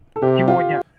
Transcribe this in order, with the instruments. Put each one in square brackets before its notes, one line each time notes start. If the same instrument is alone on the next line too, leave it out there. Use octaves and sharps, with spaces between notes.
[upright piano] A4
[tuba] C3 [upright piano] G4
[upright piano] F4